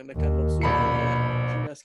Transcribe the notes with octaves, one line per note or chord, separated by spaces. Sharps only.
D#2
A#1 B2 B5 C#7